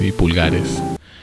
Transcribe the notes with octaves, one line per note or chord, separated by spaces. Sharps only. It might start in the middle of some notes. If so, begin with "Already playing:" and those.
Already playing: A#2 A4
F2 C#3 E3 G3
G5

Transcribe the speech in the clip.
y pulgares